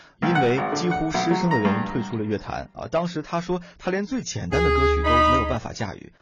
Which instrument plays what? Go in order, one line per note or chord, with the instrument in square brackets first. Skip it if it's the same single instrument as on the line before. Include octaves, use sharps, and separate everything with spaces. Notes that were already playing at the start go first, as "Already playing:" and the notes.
[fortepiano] C2
F#5
G#1
D3
F#5
B1
F#3
A#5
G2
[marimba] D2 [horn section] G#4
[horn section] D#4 B5